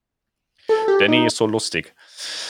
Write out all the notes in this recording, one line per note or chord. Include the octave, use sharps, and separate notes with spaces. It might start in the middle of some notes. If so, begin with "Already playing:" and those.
A4
G4
D#4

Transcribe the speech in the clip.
Danny ist so lustig.